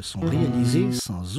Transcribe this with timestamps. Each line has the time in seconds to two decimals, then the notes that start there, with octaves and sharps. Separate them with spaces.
0.22 E3
0.28 A2
0.34 B2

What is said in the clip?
sont réalisées sans